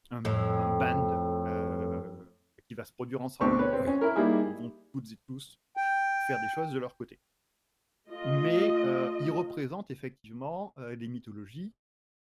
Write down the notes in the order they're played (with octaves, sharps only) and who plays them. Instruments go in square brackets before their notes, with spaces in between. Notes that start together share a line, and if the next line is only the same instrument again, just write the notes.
[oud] F2 A2
[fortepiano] D2 B2 C4 D4 C#6
B4 C#5
C4
C#4
E4 A#4
G3 A#3 D#4 E4 G#4
[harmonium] G5
[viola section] A3 F4 D#5